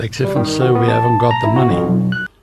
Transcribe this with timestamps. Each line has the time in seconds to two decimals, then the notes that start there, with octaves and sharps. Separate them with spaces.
0.24 G3
0.36 D#3
0.62 F#4
0.75 B3
0.88 A5
1.31 A#5
1.44 E4
1.56 F#4
1.70 F2
1.83 B1
2.12 F#6